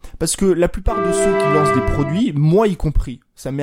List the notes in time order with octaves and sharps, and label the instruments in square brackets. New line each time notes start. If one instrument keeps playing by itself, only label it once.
[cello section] G2 E4 E5 [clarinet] G4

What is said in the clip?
Parce que la plupart de ceux qui lancent des produits, moi y compris, ça m'est